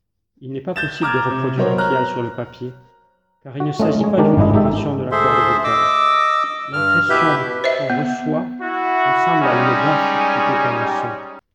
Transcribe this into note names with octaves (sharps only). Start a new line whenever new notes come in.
G6 A6 E7
A#5 D6 F6 G#6
C3
F#3 B3 A#4 C5 C#5
A#5 F6 F#6
F#4
A3 C#4 F4 D#5
G#3 C#5
D#3 G#3 D4 G4 A#4 D5
G#1 G#2 G#3 E4 D#5
G#3 D#4 G4 A4 E5
D2 G#4 A4 C5 E5 C6
D#5 D6 E6
G2 F6
B2 E4 G4 B4 E5 G6
C5 D#5 E5
B3
E4 F#4
G3 G#3 C#4 D#4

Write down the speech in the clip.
il n'est pas possible de reproduire un kiai sur le papier, car il ne s'agit pas d'une vibration de la corde vocale. L'impression qu'on reçoit ressemble à une baffe plutôt qu'à un son.